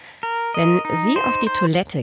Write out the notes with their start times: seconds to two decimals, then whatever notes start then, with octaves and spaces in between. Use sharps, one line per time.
0.23 A#4
0.54 D#5
0.85 D#4
1.16 C5
1.47 C5